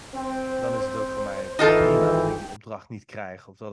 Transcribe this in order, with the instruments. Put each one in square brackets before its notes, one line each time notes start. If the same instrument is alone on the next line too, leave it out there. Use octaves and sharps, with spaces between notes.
[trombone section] C4 [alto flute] C5
[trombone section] G#1 [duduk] E3 [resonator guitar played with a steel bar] D#4 F4 A4 [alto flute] G5